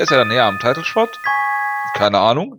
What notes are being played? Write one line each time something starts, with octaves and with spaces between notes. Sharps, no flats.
D#6 A6 D#7
G#5 C#6 G#6 B6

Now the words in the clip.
Ist er dann näher am Title Shot? Keine Ahnung.